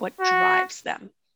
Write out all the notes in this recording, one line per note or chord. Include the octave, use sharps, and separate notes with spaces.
F#4